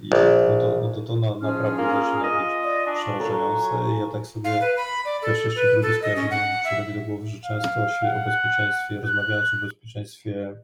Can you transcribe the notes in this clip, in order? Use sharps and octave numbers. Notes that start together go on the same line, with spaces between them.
A#1
F3 C#4 G#4 G#5 F6
A#3 F4
D#5
D5
D4 G#5 C#6
F#3 A4 A#4 A#5
F5
B4
B5
D5
A4
B4
A4
D#5
C#4
F#5
E5
F5
F#5
F#6